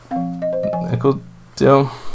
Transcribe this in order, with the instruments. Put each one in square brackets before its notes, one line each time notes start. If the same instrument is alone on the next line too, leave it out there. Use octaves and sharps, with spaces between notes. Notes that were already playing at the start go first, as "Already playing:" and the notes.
[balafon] F3 C4 F5
D#5
C5
D#5
F3 G#5